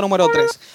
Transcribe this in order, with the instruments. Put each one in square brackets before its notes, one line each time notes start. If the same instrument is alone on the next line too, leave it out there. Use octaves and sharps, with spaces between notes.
[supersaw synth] A#4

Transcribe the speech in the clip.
número tres.